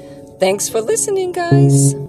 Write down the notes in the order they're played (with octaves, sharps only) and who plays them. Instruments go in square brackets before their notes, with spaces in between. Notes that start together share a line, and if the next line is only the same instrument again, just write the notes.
[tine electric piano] C#3